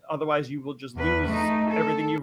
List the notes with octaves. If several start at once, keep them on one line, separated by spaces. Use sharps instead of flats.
E2 B4
A3 D#4
A4